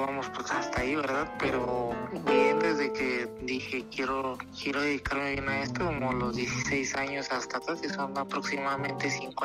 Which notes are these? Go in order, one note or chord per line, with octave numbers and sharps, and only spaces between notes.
F#4
D4 E4 F4
B3 C5 G#5
C2 F#4
B2 A3
A3 A4 B4
F1
A2
B2
B1
B2
C#2
A3
C3
B2
D2
G4 A#4 E5
G3
G#4 A#5
C3 F#3 A#3 G4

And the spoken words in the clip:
vamos pues hasta ahí, ¿verdad? Pero bien desde que dije quiero quiero dedicarme bien a esto, como los 16 años hasta acá, que son aproximadamente 5